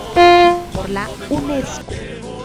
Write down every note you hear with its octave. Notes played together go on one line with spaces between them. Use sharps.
F4